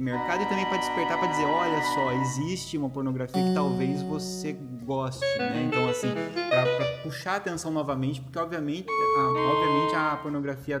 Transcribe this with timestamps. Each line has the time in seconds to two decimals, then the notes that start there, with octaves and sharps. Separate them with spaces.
0.12 B2 D4 A#5 B5
3.34 F#3
5.22 C#5
5.39 B3
5.54 D#3
5.72 A4
5.87 B4
6.02 G#3
6.15 E3
6.36 F4
6.51 D#5
6.65 B4
6.80 D5
8.88 A4 C#6
9.35 D#4 C6